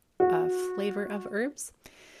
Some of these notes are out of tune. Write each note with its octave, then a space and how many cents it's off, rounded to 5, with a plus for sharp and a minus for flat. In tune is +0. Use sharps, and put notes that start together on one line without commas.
F#4 -20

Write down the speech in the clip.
uh, flavor of herbs.